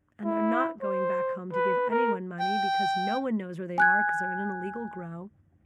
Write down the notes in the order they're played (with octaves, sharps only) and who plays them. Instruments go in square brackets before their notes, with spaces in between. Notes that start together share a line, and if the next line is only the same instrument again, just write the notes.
[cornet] E4
C5
B4
A#4
[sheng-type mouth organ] G5
[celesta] G#5 F#6 G#6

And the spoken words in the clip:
And they're not going back home to give anyone money because no one knows where they are because they're in an illegal grow.